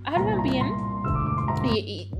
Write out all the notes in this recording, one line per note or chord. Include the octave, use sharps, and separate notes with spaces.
C2 A#2 A#5
A#5
C2 A#2 C6
E1 D2 D3 E6
D6
D6
C6
E1 D2 D3 A#5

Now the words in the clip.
hablan bien y, y